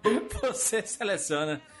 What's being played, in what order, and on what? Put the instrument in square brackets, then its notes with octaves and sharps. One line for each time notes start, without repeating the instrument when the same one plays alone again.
[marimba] G#4 A4 C6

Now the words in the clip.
Você seleciona